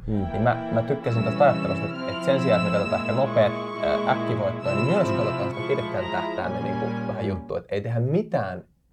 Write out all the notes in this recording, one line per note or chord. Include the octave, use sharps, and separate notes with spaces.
E3 A#3 E4 G5
C3 E3 G3 C#4 E4 E6
E6
F3 C4 E4 F6
E6
A#2 G#3 E4
C#6
A#2 G#3 E4
C3 F3 C4 E4 E6
E6
F3 G#3 E4 C#6
A#5
A#2 G3 A#3 C#4 G#5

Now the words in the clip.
Mm. Niin mä, mä tykkäsin tuosta ajattelusta, että, että sen sijaan, että me katsotaan ehkä nopeat äkkivoittoja, niin myös mm. katsotaan sitä pidekään tähtäimen niin kuin vähän mm. juttua, että ei tehdä mitään